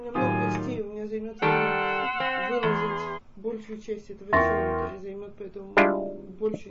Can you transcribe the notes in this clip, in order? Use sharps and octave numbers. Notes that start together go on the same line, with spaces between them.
A2 D#3 F#3 F4 G4 G#5 D#6
D#3 G3 A4 F#5 C6 E6
C4
E2 G#4 C6
E2 A#4 E5 G5 C6 C#6 A6 A#6
G3 G#3 D4 E4 F4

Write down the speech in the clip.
меня много гостей, у меня займет время выложить большую часть этого чонта и займет поэтому больше